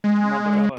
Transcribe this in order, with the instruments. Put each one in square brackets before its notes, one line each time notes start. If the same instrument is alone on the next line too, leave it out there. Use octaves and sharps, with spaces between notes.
[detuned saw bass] G#3